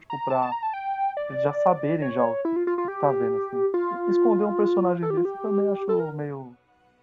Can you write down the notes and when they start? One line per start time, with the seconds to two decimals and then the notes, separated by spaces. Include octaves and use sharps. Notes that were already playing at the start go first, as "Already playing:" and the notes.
0.10 A#5
0.30 A5
0.42 A5
0.52 A#5
0.63 A5
0.73 G5
1.17 D5
2.02 C#5
2.45 E4
2.56 F4
2.67 F4
2.78 F4
2.88 G4
3.74 F4
5.02 A4
5.10 G4
5.17 F4
5.25 G4
5.89 A4
6.00 A#4